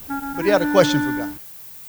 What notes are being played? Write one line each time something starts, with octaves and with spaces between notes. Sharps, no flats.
C#4
C#4
C#4
E4
D4
D4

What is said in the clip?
but he had a question for God.